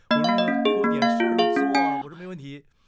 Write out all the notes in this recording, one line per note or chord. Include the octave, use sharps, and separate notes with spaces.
A#3 D#5
A#3 F5
D#5
C#4
G#4
A#3
A#3 F5
F4
G#4 F5
C#4
C#4 G#5